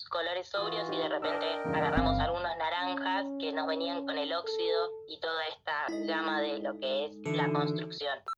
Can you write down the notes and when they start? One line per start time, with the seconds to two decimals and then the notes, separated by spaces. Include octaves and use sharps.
0.57 E3 F4 F#4 D#6
0.89 D#4 G4
1.22 D4 A#4 D#5 G5 E6 F6
1.65 E2 G2 C#3 A#3
1.97 G1 C4 F5
2.79 C#4
4.44 A4
5.89 G#3 D#4 E4 A4 D#5
7.26 D3 E3 D#4 F#4 A4 E5